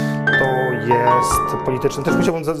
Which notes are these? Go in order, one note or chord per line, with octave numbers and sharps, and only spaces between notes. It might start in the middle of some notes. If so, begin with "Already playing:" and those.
Already playing: D3 A3 D4 A6
G6
A6
A#5
A#5
C#6
D6
A#2 F3 C#4 F6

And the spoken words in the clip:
to jest polityczne. Też musiałbym